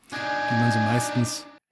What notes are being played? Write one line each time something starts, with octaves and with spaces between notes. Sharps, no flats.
D4 D#4 G#5